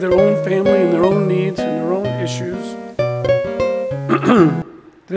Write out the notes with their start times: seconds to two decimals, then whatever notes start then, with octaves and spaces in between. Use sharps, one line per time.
0.11 C5
0.18 D#3 C#5
0.65 G#3 B3 C#5
1.03 D#5
1.11 D#3 D5
1.58 G#3 B3 D#5
2.05 B2 D#5
2.52 G3 A#3
2.99 B2 D5
3.25 C5
3.29 C#5
3.45 G3 A#3
3.60 C5
3.91 C#3
4.38 E3 G#3 B3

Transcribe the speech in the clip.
their own family and their own needs and their own issues. they